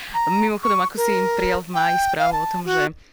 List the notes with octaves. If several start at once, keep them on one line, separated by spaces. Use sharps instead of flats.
A#5
C#6
A#4
G5
F5
A5
F#4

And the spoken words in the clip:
Mimochodom, ako si im prijal v máji správu o tom, že